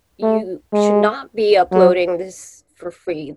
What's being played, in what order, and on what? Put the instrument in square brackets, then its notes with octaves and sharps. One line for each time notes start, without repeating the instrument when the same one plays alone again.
[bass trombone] A3
G#3
F#3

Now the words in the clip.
you should not be uploading this for free.